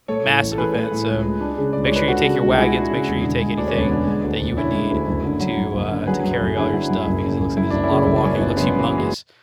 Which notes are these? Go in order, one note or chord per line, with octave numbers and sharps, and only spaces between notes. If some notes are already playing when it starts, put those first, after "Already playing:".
A3 A4 C#5
A2
A1
A4
E3 G#4 B4
A3
A2
C#2
G#3
D4
C#3
C#2 D5
C#5
G#3 B4
D4 F#4 A4
C#3
C#2
F#4
G#3 E4 G#4
D4
C#3
E1
D3
G#3
D2 D4
C#4
E1 B3 D4
D3
G#3
D2
E1
D3 C#4 E4
G#3
D2
F#1
D3
F#3
F#2
F#1
D3
F#3 G#4 B4
F#2
F#1
D3 E4 G#4
F#3
F#2
F#1
C#3
F#1
F#2 E4
F#1 D4
C#4 E4
C#3
F#1 E4
D4
F#2 C#4
F#1 B3 D4
C#4
C#3 G#3 B3
F#1
E3
F#3
G#3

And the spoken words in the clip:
massive event. So make sure you take your wagons. Make sure you take anything that you would need to uh, to carry all your stuff because it looks like there's a lot of walking. It looks humongous